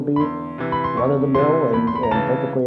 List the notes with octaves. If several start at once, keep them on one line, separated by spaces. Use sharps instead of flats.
B5
E2 C6
C3 E3
B5
C6
E2 C#6
C3 E3 C6
E2 B5
C6
B5
A#5
C#3 E3 A5